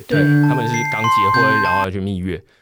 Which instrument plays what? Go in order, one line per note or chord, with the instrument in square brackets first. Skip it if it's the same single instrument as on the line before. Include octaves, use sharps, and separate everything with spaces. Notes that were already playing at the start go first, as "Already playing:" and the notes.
[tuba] D3 [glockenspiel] G6
[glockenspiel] A5
C7
C6
[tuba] C3 [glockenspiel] G6
[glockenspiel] A5